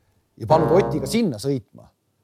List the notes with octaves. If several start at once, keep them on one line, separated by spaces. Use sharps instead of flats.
C2 A#2 C#3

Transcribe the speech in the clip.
ja pannud Oti ka sinna sõitma